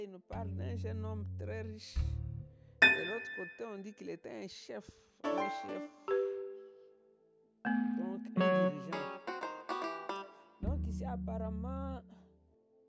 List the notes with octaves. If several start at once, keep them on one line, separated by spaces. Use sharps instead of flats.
F#2
D2 A2
A6 D#7
D4 E4 A4 C#5 D5
G5 C6 C7
D4
G4 B4
A3 B3
F#3 C#5
F#3 G3 C#4 G#4
C4 F#4
D#3 C5 A#5
B3 F#4 G4
E3 G4
G3
D#2 F#3